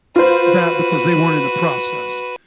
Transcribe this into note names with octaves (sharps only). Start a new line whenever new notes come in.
F4 F#4 B4 C5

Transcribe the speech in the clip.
that because they weren't in the process.